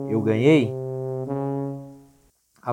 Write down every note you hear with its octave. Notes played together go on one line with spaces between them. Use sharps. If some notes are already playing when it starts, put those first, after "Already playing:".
Already playing: C#3
C3
C#3